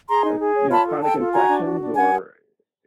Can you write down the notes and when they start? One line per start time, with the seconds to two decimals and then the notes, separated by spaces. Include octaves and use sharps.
0.08 G#4 A#5 C6
0.24 D#4
0.40 G#4
0.56 C#5
0.71 F4 A5 B5
0.87 A4
1.03 A4 G5 A5
1.18 F4
1.34 F#4 G#5 A#5
1.50 D4
1.65 F#4
1.81 D4
1.96 C#4 F#5 G#5